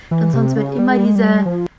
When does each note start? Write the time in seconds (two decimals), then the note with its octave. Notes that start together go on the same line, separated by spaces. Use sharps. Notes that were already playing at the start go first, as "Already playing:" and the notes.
0.11 E3
0.34 C3
0.56 C#3
0.79 G3
0.87 G#3
0.97 G3
1.05 G#3
1.15 G3
1.46 F3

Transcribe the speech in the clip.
Denn sonst wird immer diese,